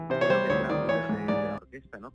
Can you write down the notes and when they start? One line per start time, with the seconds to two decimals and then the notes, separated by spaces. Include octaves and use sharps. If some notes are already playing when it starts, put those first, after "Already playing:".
Already playing: E3
0.10 C3 C5
0.21 C#5
0.30 G3 C5
0.50 D2 C#5
0.69 D#3 D5
0.89 E3 C#5
1.09 G#2
1.28 G#2 D5